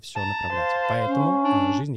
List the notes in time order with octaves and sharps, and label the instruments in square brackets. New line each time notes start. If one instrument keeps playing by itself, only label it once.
[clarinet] A5 [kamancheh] A#5
[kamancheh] C5 F5
[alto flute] C#4
[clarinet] D4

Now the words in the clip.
все направлять. Поэтому жизнь,